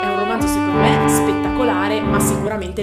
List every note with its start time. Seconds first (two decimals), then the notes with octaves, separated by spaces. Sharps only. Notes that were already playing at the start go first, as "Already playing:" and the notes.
Already playing: F#4
0.38 D4
0.71 D2 D3 G3
1.03 D4
2.01 D2 C3 G3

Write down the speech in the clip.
è un romanzo secondo me spettacolare ma sicuramente